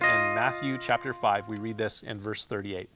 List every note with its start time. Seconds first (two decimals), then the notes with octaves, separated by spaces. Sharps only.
0.01 F4 D#5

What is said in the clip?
In Matthew chapter 5, we read this in verse 38.